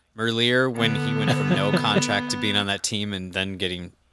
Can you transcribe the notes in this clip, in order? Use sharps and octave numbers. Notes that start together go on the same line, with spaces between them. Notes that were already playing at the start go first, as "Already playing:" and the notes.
D3 B3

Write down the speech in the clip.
Merlier, when he went from no contract to being on that team and then getting